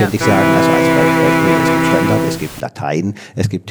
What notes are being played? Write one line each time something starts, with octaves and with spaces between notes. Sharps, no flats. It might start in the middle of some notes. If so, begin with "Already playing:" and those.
C3 E3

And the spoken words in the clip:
könnte ich sagen, also als Be- Beispiel, es gibt Standard, es gibt Latein, es gibt